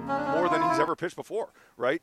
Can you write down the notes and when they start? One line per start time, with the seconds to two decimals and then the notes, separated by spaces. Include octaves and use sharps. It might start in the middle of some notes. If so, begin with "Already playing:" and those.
Already playing: F2 C#3 F3 A#3
0.08 C#4
0.17 D4
0.25 C#4
0.34 D4
0.43 F4
0.51 E4
0.60 F4
0.69 E4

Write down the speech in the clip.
more than he's ever pitched before, right?